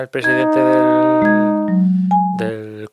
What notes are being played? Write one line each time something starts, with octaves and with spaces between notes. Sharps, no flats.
D#4 G#6
G#3 G#6
F#3
G#5